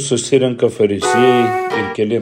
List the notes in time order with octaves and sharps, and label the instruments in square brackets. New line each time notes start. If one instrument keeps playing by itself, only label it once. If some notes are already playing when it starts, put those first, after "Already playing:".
[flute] F#4 [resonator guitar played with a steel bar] G#4 B4 A5
[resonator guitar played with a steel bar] G3 A#3 A#4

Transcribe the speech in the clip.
susirenka fariziejai ir keli